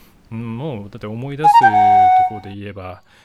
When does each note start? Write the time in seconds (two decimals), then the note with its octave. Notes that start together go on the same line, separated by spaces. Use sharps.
1.44 G#5
1.53 A#5
1.63 G5
1.72 F#5